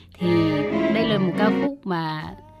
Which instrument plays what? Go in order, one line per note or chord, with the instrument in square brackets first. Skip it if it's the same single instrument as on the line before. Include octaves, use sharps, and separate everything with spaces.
[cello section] G#2 D#4 G#4 D5
E3 G#3 A3 C#4 E4 F4
D3 E3 D5
C#3 G3 A#3 C4 F#4 A#4